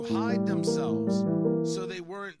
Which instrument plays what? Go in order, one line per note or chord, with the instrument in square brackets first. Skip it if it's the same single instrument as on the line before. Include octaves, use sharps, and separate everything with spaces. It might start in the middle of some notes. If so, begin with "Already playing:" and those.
Already playing: [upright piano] A#3
A2
G3
E3
A#3
A2
G3
E3
A#3